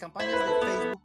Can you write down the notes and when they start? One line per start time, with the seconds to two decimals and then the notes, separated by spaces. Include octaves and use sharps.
0.19 E4 C5
0.33 B4
0.40 E4
0.47 A4
0.61 B3 B4